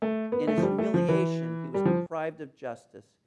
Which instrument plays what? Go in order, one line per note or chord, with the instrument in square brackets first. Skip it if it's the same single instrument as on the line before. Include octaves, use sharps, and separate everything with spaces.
[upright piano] A3
B3
A3
F3
G3
A3
F3
E3
G3
F3